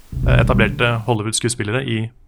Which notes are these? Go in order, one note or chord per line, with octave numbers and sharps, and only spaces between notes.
C3
B2
F#3
G3
D3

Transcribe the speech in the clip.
eh, etablerte Hollywood-skuespillere i